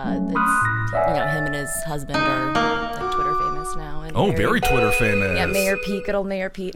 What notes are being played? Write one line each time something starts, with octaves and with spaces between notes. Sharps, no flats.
F#3 G3 A3 C#4
B5 C6 D#6 F6 F#6
A2 A#6
C#5 D5 E5 F#5 G#5
E5 A6
D#4
A#3
F#4 D6
G#4 A#4 B4 F#5 F#6 D#7 E7